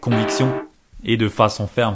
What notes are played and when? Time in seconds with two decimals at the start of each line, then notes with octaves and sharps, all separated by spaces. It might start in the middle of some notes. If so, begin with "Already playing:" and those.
0.11 D#4 E4 G4 A4 D#5 G5